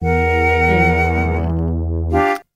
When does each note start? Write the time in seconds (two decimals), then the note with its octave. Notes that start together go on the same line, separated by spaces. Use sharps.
0.01 E2 A#4 F#5
2.11 D4 F4 G4